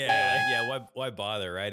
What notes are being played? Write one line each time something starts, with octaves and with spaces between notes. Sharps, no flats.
G5 G#5